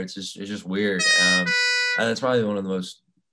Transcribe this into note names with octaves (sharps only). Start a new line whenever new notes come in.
D#5
B4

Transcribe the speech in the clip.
It's just it's just weird. Um that's probably one of the most